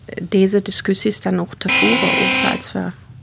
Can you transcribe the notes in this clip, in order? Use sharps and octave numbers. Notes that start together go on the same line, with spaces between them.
C4 B4